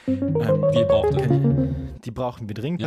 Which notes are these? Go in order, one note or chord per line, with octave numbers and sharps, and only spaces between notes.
G2 C4
C#4
D#3
A#4
D#3 C5
C#5
G2
C#5
D#2 C#5
G#4
C#3
G4
C#3 F4
A#3
D#2
C4
C2